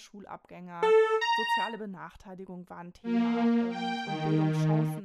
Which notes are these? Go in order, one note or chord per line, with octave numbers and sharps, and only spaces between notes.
A4
A#5
A#3
G5
D#3